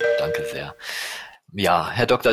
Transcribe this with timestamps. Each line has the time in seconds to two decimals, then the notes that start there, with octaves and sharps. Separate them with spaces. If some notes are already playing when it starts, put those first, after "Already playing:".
0.01 A#4 D5